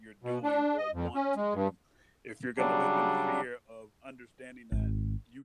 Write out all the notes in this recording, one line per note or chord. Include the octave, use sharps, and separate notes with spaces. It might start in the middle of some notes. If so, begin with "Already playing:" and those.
B2
D4
D#5
F2
C#4
G#3
G2
C#3 F#3 G3 D4
G#1